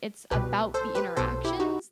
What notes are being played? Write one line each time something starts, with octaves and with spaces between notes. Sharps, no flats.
C2 B2 G4 B4
A4 C5
G4 B4
B1 B2 A4 C5
E4 G4
D#4 F#4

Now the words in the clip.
It's about the interactions.